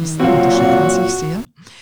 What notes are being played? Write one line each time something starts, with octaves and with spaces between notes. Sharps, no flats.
A#2 F#3 C4 F4 F#4